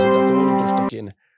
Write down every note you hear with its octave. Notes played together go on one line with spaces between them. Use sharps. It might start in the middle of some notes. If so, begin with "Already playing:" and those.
Already playing: G3 C4 C5